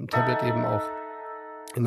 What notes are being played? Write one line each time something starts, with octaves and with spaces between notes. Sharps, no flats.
D#4 A4 E5 F#5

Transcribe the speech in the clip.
dem Tablet eben auch in